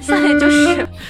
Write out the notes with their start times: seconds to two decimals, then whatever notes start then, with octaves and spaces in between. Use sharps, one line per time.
0.09 D4
0.41 D4
0.66 F4